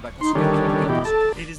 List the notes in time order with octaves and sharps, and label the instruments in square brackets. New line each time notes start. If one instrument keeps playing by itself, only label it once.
[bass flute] D#4 [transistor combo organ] C6
[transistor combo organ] D3 G3 C#4 [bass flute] D#3
[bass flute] D#3
[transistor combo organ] B2 E3 G4 [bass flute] D#5
[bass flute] A4 [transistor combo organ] A5